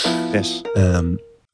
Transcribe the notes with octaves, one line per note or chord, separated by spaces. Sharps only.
F3 B3 E4
A#4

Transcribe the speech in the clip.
yes. Ehm,